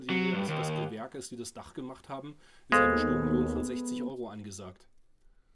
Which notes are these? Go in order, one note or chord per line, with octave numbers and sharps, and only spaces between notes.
F#3
G2
D#2
D#2 G#3 B3 A4 C5 F5